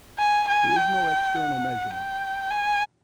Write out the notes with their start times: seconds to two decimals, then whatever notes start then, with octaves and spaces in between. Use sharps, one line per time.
0.19 G#5
0.48 G#5
0.76 G5
1.35 F#5
1.93 G5
2.51 G#5